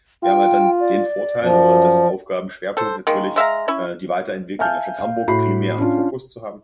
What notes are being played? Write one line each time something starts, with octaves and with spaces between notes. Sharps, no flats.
F4 G5
D5
F#2 F3
A4 C5
D#3 G#3 A#3
G#3 E5 F5 A#5
C#4 E4
E5 F5 G#5 A5 F6 G6
F5
A2 F#4 B5 C7
C#4 D4 F4